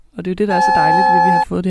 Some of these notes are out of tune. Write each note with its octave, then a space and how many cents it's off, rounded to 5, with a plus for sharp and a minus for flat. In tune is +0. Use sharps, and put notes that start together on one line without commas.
C4 +0 A5 -40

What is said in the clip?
Og det er jo det, der er så dejligt ved, at vi har fået det